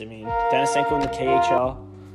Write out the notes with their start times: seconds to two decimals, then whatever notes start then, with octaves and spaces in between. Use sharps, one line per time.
0.24 A#4 F5
1.26 F4 A#4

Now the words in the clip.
I mean, Denisenko in the KHL,